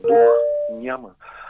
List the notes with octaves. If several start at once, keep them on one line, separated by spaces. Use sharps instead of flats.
A#4
F5
A#4
D5